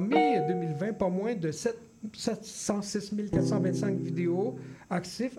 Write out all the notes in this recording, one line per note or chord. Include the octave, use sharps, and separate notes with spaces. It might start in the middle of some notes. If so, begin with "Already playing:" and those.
A#4 F#5
C3 E3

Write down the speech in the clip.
mai 2020 pas moins de 7 706 425 vidéos actifs